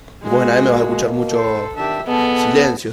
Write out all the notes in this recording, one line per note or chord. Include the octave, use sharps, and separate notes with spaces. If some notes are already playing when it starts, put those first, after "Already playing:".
G#3 F#4
B2 A#3
A4 C5
D#3 D4 G4 E5 A5
B3 G#4 A4 B4 D#5 A5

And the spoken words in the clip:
Vos en AM vas a escuchar mucho silencio,